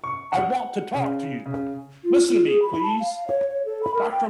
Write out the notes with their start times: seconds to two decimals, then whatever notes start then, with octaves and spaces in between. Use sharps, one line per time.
0.04 C#6
0.33 F#5
0.95 C#3
1.46 C#3
2.04 F4
2.28 F4
2.45 G#4
2.62 B5
2.83 A5
3.00 F5
3.28 C#5
3.50 C#5
3.65 A4
3.83 B5
3.94 A#4
4.11 G5